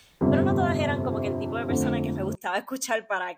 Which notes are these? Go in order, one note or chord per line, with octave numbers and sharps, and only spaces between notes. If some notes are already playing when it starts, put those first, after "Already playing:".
G1 F2 C3 G3
F2 D3 A3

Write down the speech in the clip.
pero no todas eran como que el tipo de persona que me gustaba escuchar para